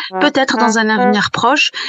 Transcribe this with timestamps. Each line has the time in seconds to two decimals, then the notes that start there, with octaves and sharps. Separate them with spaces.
0.12 F#3
0.56 A3
0.98 B3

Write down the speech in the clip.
peut-être dans un avenir proche